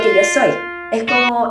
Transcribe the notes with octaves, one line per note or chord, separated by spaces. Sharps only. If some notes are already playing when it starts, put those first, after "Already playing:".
Already playing: F4
F#4